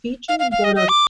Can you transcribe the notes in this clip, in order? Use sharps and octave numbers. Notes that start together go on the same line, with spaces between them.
F5
F5
F5
D#5
D#5
D6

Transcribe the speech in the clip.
featured, go to